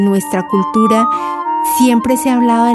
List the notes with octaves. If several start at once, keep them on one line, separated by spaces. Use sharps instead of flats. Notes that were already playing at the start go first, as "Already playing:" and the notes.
Already playing: A#5
D4
D4 C6
D6
D4
D#6
F4
C6
C6
D#4 A#5
D#4
A#5
C6
D#4 A#5
G4 A#5